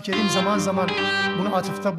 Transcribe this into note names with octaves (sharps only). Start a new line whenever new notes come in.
G2 F4
G3 C4
G2
G3 C4
G#4
G2 G4
G3 C4
G2
G3 C4